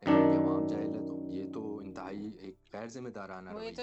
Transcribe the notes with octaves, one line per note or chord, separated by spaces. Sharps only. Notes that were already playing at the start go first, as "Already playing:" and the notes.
F#2 D#3 D4